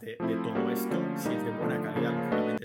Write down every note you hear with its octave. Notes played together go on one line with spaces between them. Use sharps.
F3 A3 C4 E4
G3 A#3 C#4 F#4
D3 F3 A3 C#4
A#2 G3 A#3 D#4
D3 F3 A3 D4
C#3 F3 A#3
A3 D4 F#4 B4 D#5